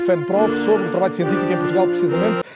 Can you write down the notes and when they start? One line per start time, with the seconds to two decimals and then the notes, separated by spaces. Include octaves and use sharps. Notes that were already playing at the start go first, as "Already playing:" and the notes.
Already playing: F4
0.30 D3 A#3 D4
1.20 F3 D4 G4
1.65 F4
2.09 F3 C4 A#4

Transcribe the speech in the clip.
FENPROF sobre o trabalho científico em Portugal, precisamente